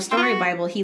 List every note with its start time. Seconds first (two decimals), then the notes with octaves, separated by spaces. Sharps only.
0.12 C4
0.17 F4
0.22 F#4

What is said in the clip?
story Bible, he